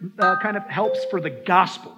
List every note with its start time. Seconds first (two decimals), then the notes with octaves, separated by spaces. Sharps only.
0.22 G5 D#6 G6
0.53 G5
0.85 C5
1.17 C5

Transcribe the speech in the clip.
uh, kind of helps for the gospel.